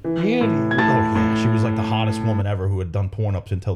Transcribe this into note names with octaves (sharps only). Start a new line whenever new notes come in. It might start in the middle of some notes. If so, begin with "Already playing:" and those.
E3
A2
G#6
A2 A5 A6
A2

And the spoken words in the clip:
really? Oh yeah, she was like the hottest woman ever who had done porn up until